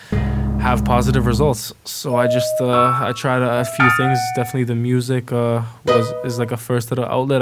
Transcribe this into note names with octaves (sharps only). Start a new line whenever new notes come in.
C2 G#2 G#3
D#5
C#6 E6
E5
D#6 F6 A6 C#7 D7
F#5
B4 D#5